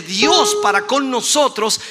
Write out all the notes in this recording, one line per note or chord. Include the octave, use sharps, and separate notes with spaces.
G#4